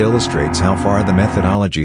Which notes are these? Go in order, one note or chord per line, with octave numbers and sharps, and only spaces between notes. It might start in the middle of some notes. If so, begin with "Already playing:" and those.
Already playing: C#3 F3
F1
E2
F3
C#3
F1
E2